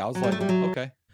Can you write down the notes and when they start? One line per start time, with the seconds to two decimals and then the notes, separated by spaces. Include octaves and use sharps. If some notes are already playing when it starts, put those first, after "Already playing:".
0.15 F#3
0.23 G3
0.32 A3
0.41 G3
0.49 F#3